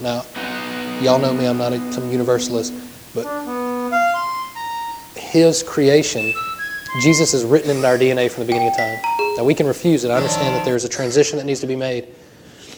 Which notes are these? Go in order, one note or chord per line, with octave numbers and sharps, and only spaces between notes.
B3 D#4 F#4
D4
B3
F5
C6
A#5
E7
E6
G#6
C6
G5
B6
A#5
G#4
A#1 D#3 F3 D4 D#4 C#5 E6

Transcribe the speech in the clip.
Now, y'all know me, I'm not a, some universalist, his creation, Jesus is written in our DNA from the beginning of time. Now, we can refuse it. I understand that there's a transition that needs to be made,